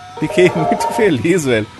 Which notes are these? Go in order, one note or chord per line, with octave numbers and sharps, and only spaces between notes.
A#4
D#5
E3 A5
A4 D#5 F5
D5 A#5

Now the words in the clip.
Fiquei muito feliz, velho.